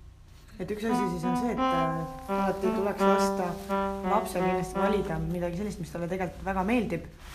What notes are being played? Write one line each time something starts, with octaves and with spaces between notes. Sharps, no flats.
B3
B3
C4
G3
A3
G3
G3
F#3
F#3
G3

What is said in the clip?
et üks asi siis on see, et äh, alati tuleks lasta lapsel kindlasti valida midagi sellist, mis talle tegelikult väga meeldib